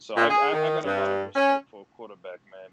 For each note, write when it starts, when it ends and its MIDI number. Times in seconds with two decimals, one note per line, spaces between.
0.17 0.26 46
0.29 0.50 68
0.52 0.78 51
0.85 1.24 43
1.35 1.53 61